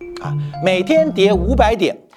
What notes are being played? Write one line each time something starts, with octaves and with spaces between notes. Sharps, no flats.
F4
D3
F5
G3
F3
F#3
C2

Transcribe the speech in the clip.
啊。每天跌五百点，